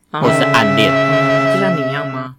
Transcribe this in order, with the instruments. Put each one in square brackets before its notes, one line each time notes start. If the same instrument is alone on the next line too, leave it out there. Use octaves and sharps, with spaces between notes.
[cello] C#3 E5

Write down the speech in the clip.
或者是暗恋，嗯，就像你一样吗？